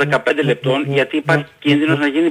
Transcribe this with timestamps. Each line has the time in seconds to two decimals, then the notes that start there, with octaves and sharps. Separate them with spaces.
0.01 D3
0.43 D3
0.63 C#3
0.84 C#3
1.25 D3
1.66 C#3
1.87 C#3